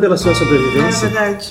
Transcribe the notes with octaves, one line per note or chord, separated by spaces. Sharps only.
B1 A#2 A#4 D6